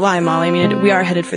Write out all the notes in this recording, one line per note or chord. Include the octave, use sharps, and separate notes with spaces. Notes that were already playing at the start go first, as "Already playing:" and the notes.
C4
C3 G#3